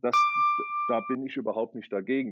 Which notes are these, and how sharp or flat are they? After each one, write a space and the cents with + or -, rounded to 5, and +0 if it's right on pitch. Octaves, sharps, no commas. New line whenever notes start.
D6 +15